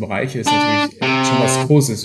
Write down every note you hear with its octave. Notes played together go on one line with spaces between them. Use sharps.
D4
C3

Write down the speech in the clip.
Bereich ist, natürlich schon was Großes,